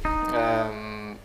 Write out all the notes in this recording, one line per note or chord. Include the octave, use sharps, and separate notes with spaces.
D#4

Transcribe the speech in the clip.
Ehm,